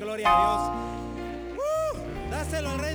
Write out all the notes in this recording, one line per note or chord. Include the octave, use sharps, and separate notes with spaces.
F5 G#5 C6 D#6 A6 C#7